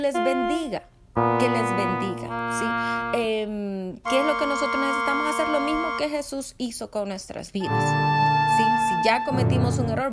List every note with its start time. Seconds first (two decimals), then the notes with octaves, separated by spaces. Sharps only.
0.15 F4
1.17 A#2 B3
2.30 A#3
4.05 A#3 F5 C6 C#6
7.65 A#2 D3 G3 A5
8.23 A#3
9.29 F#2 A#2 D3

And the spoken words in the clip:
les bendiga que les bendiga, ¿sí? Em, ¿Qué es lo que nosotros necesitamos hacer? Lo mismo que Jesús hizo con nuestras vidas. ¿Sí? Si ya cometimos un error,